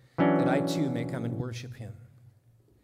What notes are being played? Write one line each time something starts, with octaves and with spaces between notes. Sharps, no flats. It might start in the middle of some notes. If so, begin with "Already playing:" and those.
E3 F#3 C#4 D4